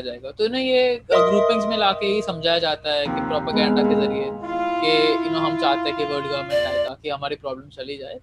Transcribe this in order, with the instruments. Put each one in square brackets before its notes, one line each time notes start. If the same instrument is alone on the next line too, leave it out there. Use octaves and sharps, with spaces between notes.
[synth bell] A#4 D#5 E5 C6 D#6
[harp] D#2 C3 F3
[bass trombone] G#3 [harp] B3 F5
[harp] A#2
[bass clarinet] E4 [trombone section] F4
[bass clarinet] E2 [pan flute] D5